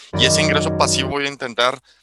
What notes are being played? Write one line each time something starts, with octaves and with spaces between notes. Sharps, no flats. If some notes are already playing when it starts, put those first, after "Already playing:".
G#1 F#2 D#3 D#4 D5 B5